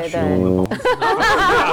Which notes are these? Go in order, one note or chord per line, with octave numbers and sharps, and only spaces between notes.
F#2